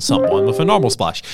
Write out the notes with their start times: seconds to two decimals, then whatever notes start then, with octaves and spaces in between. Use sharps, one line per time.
0.09 C#4
0.17 C5
0.24 D#5
0.31 G4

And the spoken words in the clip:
someone with a normal splash.